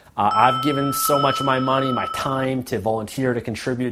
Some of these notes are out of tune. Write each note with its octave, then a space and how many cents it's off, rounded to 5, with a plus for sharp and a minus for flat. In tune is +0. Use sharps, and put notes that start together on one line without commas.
E6 +0
E6 -35